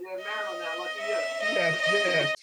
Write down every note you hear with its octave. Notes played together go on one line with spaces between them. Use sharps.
D#5
E5
D#5
D#5